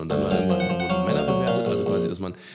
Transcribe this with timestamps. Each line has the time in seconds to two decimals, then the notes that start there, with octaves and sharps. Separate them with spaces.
0.11 D2
0.31 F#2 F5
0.50 F3
0.60 F#5
0.70 F3
0.80 F#5
0.90 F#3 F5
1.09 D2
1.18 F5
1.28 F#3
1.47 A#2 F5
1.66 A#1
1.86 A#1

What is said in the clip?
Und dann waren irgendwann nur noch Männer bewertet, also quasi, dass man